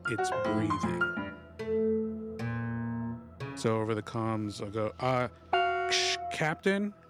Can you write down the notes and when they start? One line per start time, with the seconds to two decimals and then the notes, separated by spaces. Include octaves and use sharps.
0.05 F6
0.18 F#4
0.32 C5
0.45 A2
0.58 E3
0.70 C6
0.83 F2
1.01 F6
1.16 G2
1.59 A3
2.39 A#2
3.40 C#3
5.53 F#4 F5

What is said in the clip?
it's breathing. So over the comms, I'll go, uh, shh, Captain,